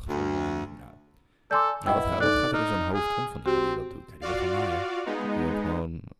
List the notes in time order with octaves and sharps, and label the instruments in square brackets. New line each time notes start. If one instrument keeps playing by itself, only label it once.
[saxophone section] D2
[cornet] A4 [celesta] D5 G#5 C6 [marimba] D6 E6 G6
[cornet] E4 [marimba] B4 G5 [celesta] D#5 F#5 E6
[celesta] D#4 A4 F#6 [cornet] D5
[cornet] D#4 [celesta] F6
[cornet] G#4
[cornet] C4 [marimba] F#4 G4
[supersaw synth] F4 F#4 D5 F5
G#3 B3 D#4